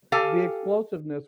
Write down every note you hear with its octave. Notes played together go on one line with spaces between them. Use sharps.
G4 A4 F5 G#5